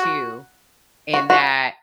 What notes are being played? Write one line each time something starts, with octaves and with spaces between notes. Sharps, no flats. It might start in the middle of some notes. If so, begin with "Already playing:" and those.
Already playing: F#4
F#4
F#4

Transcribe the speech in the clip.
too and that